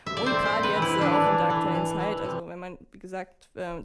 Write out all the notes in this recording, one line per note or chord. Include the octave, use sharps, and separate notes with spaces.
E5
D5
C4 C5
C5
C4
B4
E3
E4
E3 D4
E3
E3
E3
E3
C3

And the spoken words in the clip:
Und gerade jetzt äh, auch in der aktuellen Zeit, also wenn man, wie gesagt, äh,